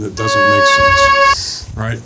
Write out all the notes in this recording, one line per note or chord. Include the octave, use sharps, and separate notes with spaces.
C#5